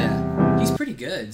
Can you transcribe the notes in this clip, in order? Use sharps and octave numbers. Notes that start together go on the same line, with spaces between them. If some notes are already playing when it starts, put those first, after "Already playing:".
Already playing: E2 C3 G3
E2 C3 G3